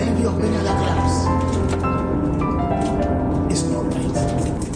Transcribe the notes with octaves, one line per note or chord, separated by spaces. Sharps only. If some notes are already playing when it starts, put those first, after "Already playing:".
Already playing: F1 F2 E3 F5
G3
E3
F1 G5 B5
F2 G5 B5
C4 A5 C6
G3
F2 C6 E6
D3
C4 B5 D6
F5
G3 E5 G5
F2 D5 F5
D3
E3
C3
E1 D5 F5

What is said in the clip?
envy of many other clubs. It's not right.